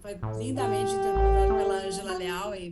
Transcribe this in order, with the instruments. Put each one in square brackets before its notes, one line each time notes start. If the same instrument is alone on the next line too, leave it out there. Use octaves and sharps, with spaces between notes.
[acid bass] A2
[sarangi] G4
[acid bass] A1
A3
F#4